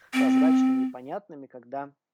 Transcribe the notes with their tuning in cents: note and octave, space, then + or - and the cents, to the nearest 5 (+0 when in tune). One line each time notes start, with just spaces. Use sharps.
C4 -5